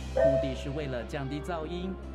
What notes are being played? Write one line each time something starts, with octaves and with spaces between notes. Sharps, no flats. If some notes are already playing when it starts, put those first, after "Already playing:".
C5 C#5 D#5 E5